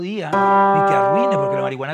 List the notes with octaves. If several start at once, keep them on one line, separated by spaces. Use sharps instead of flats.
G3